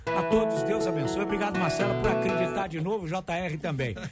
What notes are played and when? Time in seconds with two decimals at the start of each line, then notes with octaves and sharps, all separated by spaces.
0.07 E3 B4
0.31 A3
0.56 F#4
0.81 A4
1.05 F#3
1.29 D4
1.54 E3 F#4
1.79 B2 D3
2.04 E3 A3
2.29 E3 A4